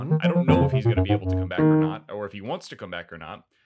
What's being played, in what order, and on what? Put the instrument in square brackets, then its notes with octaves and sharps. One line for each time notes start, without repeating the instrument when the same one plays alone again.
[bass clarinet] D#3
F3
F3
[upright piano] F2 [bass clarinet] D#3
[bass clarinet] C#3
C3
A#2
F#2
G#2
F#2
[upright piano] D#3